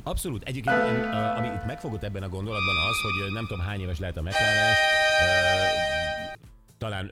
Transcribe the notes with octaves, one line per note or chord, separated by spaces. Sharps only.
A3 B3 F5 F#6
D6 D#6
D#5 G5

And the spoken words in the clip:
Abszolút. Egyébként ami itt megfogott ebben a gondolatban az, hogy nem tudom hány éves lehet a McLaren, talán